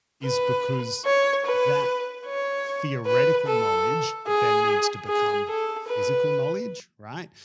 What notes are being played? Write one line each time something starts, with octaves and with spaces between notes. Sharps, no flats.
B4
C#5
B4
C#5
B4
A4
G#4
G#4
A4
B4